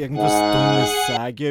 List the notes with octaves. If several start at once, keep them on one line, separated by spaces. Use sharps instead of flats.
G#2 G#4 F#5